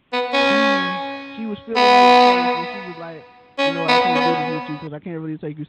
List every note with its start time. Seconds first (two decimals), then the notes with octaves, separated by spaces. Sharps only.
0.13 B3
0.33 C#4
1.76 B3
3.59 C#4
3.89 B3
4.15 C#4
4.20 B3